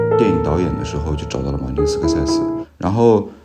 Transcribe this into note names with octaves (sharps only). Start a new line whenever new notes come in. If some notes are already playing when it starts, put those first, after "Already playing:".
Already playing: A2 E3 A#4
A4
G#4
E4
E4